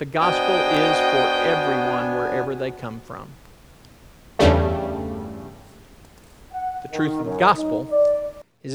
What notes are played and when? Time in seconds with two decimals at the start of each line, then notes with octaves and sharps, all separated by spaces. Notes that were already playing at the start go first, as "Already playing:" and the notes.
0.21 B3 D4 F#4 C5 D#5 G5 G#5
4.39 E2 G2 C#3 G3 A3
6.53 F#5
6.92 D#3
7.25 F#2
7.57 D#4
7.91 D5